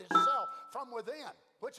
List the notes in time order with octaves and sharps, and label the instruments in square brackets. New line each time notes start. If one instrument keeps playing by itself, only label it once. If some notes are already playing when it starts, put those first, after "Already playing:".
[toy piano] D4 E6